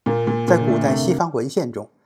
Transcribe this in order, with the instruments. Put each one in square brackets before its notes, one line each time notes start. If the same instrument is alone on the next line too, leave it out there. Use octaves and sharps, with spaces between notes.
[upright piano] A#2 [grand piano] A#3
[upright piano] A#2
A#2
[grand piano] D3
[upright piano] A3
[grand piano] C3 [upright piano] A3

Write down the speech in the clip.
在古代西方文献中，